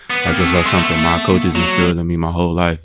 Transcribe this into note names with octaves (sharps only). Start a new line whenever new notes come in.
B3
A#3 C4
A3
G#3
A3
A3 B3
A#3
B3
A#3
B3
F#3 A#3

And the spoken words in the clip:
Like, cause that's something my coaches instilled in me my whole life.